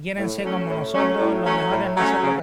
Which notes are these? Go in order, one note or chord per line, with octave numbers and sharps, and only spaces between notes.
A2
F#3 A3 C#4
A2
F#3 A3 C#4
A2
F#3 A3 C#4
A2
F#3 A3 C#4
C#3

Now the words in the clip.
quieren ser como nosotros, lo mejor es no hacer lo que